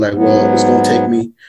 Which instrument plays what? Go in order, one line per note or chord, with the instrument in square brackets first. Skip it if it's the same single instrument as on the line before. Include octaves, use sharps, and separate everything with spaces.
[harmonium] G#2 F#3 B3